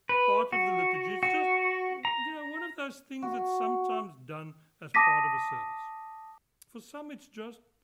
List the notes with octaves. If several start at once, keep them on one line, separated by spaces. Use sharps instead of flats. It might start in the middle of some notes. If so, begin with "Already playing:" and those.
B4
F#4
F#4
A#5
F#4
A5 D6 D#6 A#6 B6 D#7